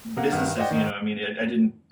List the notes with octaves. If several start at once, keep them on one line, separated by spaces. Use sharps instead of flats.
C3 A#3 F#5
G2 D#3 F#5 F6
C5 D5 D#5 F#5 G5
G#2 D#3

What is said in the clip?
businesses. You know, I mean, I, I didn't.